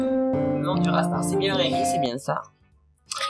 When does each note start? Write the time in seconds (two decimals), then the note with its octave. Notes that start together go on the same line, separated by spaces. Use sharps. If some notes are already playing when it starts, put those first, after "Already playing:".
Already playing: C4
0.33 D3
0.73 F3
1.14 D3
1.33 G4
1.52 C4
1.72 F5